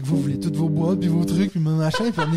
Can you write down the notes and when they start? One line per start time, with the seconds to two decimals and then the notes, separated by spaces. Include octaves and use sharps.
0.12 F#2
0.23 G2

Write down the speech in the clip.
que vous voulez toutes vos boîtes puis vos trucs puis mon machin, puis on n'est